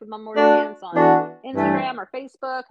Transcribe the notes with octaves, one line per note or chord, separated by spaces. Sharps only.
A3 D4 F#4
E3 B3 D4 F#4 A4
G2 E3 A3